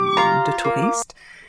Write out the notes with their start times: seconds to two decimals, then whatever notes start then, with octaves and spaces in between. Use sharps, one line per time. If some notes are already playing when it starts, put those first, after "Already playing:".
Already playing: G4
0.17 F4 A#5
0.64 A#3